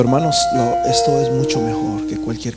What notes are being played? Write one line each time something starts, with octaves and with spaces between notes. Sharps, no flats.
F5
F5
F5
F4
F5
A#4
A#4
F4
D#4
G5
D#4
D#4